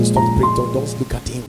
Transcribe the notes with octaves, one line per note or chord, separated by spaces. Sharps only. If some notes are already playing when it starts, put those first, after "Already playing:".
Already playing: A#2 F3 G#3
A#5
C6